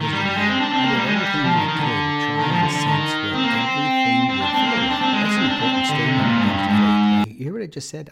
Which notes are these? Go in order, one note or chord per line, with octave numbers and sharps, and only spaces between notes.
D#3
G3
G3
G#3
C4
D4
C4
A#3
G3
G#3
G3
F3
D#3
D#3
D3
D#3
F3
D3
D3
D#3
C4
A#3
C4
C4
D4
C4
A#3
C4
D4
C4
G#3
G#3
C4
D4
C4
C4
D3
C3
G#2
A#2
G#2
G2
G#2